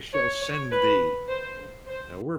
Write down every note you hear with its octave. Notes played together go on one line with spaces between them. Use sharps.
C#5
C#5
B4
C5
C5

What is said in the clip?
shall send thee. Now we're